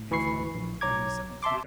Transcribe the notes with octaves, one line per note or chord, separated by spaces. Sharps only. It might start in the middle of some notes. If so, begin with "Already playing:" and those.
D2 E3 B5 C#6 C7
A#1
B1 C#5 A#5 D6 G#6
E5 A5 C6 D6